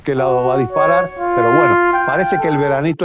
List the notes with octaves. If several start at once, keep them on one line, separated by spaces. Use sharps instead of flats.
F#4
C#5
F4
G5
A4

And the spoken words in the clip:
qué lado va a disparar, pero bueno, parece que el veranito